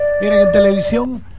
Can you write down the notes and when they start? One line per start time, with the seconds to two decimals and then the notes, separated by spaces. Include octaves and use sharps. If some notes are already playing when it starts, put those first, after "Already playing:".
Already playing: D5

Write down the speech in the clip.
Miren, en televisión